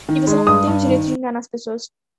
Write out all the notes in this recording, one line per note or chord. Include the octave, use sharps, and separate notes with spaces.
D#3
G#3
G2 D#6
G2
D#3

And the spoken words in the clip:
E você não tem o direito de enganar as pessoas.